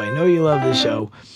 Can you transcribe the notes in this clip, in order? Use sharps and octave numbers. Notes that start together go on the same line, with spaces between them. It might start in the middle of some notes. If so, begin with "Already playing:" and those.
Already playing: C5
G4
E4
C4
D4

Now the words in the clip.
I know you love the show.